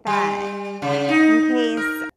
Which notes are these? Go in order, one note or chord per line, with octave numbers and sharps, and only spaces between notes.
G3
C#3
D#4
A#4